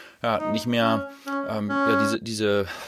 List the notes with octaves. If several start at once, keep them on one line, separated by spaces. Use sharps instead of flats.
D#4
C#4
C#4
C#4